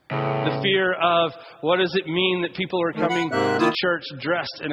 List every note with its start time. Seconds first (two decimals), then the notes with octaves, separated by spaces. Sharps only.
0.11 E2 A2 C#3
2.95 D#3 A3
3.10 F#5 B5
3.32 G#2 C3 A#3 C4 E5 F#6
3.59 D#3 A#3 E4 F4 D#6 E6